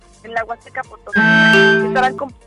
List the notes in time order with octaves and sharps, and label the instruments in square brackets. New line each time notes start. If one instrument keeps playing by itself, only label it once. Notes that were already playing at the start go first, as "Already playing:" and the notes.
[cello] E3 A3 [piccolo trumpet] G6
[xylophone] G4